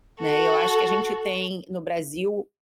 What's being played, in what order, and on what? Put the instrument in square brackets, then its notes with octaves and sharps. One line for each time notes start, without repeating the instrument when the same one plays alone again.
[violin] F#4 A4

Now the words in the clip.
Né? Eu acho que a gente tem no Brasil,